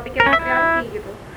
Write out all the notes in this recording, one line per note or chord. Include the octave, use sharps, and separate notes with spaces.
A#4
C#4
E5
E4